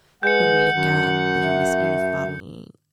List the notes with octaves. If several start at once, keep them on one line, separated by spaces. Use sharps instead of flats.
G#3 B4 F#5 G6 C#7
F#2 D#3
E5